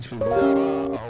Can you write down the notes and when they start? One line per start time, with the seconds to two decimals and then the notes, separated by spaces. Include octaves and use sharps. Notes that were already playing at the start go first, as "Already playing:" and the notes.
0.21 C#5
0.26 A#4
0.31 F5
0.36 G4
0.41 C#4